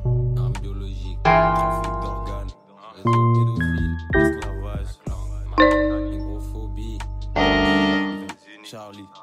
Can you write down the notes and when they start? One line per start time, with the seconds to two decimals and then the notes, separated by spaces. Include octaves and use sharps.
0.05 B2
1.25 A#2 E3 F4 G#4 G5
3.05 A#2 C6
3.57 E2 G#6
4.13 D2 E4 G4 G6 A#6
5.58 D#4 C5 D5
7.36 D2 G3 C#4 D4 A#4 D#5 D6